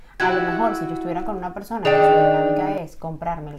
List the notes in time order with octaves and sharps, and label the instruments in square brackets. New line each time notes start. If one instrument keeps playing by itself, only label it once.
[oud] E4 F#4 G4 [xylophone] F#6 G#6
[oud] D#3 D4 D#4 [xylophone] G#4 D5 G5